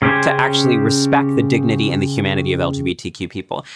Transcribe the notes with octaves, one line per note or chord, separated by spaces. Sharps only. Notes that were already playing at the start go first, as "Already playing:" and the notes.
C#3 C#4 G4 C5 G#5